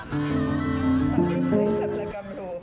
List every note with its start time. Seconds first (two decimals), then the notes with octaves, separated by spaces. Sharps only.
0.12 D3
0.30 F1
0.47 D3
0.65 F1
0.83 F2
1.00 D3
1.18 F3
1.35 F2
1.52 G#3
1.69 G#3